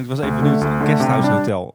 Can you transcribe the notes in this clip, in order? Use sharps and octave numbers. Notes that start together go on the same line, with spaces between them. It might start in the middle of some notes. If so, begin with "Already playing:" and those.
D2
D3 A3
D2
D3 A3
C3
G3 D4